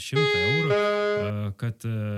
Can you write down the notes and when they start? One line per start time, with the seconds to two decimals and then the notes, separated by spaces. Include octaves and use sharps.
0.16 G#4
0.70 G#3